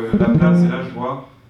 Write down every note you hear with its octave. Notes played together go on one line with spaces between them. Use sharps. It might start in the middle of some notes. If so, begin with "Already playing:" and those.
G#3
F#3
A#3
D#3
F3